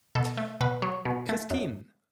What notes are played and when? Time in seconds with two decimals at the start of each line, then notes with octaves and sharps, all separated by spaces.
0.15 B2 A4
0.37 A3
0.61 B2 B4
0.82 F#3
1.05 B2
1.29 A3
1.50 F#2